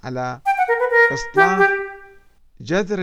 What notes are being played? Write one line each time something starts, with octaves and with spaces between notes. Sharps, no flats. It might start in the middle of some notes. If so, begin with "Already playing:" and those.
G5
F#5
A#4
B4
A#4
G4
G4